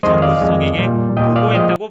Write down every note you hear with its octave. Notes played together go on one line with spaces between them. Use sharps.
F2 D#3 G#3 C5 D#5
D5 F5
F2 D#3 G#3
A#2 G3
A#2 G3 D#5 G5
D5 F5
F3 G#3 D#5 G5